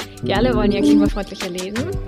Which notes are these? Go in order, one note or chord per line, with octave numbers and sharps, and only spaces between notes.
B2
B2
G#3
D4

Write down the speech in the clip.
Wir alle wollen ja klimafreundlicher leben.